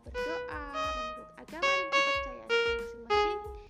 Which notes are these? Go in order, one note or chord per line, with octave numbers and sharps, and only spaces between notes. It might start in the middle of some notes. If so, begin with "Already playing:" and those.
B4
D#5
C#5
C#5
A#4
G#4